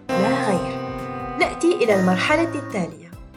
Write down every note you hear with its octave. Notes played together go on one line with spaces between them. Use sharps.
C3 D#3 F3 B3 C4
A2 C#4 D#4 D#5